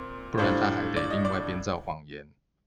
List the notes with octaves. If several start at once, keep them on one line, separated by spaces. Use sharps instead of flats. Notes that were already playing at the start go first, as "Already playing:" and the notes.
Already playing: A#2 C4
A2 G3 D4 F4 C5
D5
D#5
D5